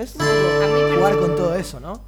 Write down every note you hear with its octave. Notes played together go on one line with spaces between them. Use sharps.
D3 E4 A4 D5 A5 C6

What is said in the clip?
Es un poco A mí jugar con todo eso, ¿no?